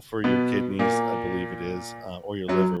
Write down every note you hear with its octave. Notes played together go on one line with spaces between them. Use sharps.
B2 B3
A#2 A#3
F#2 F#3